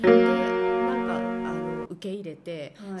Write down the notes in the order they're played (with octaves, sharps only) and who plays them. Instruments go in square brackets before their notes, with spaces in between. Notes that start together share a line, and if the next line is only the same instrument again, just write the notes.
[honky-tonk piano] F#3 A#3